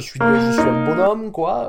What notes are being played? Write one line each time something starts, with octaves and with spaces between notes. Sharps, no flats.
A#3
D#4